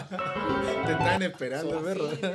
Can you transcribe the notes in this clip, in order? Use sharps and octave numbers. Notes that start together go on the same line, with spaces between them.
F#4 C#5 E6
G#3 A#3 C5 B5 F6
C#4 G4
A4 E5
A#2 E3 F#5 F#6
A2 G4 B4 A5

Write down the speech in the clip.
Te están esperando, perro.